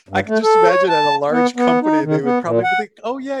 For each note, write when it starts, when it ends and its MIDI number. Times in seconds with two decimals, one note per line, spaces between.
0.09 0.20 43
0.26 0.38 57
0.43 0.67 69
0.68 0.83 73
0.89 1.15 81
1.31 1.47 59
1.56 1.79 59
1.82 1.99 63
2.03 2.16 51
2.24 2.39 59
2.44 2.59 46
2.64 2.79 78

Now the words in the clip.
I could just imagine at a large company, they would probably be like, oh, yeah,